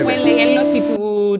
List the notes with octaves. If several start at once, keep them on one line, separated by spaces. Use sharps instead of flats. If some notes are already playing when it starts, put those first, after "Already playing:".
Already playing: D4 E4
D4 E4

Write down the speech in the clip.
puede leerlo si tú,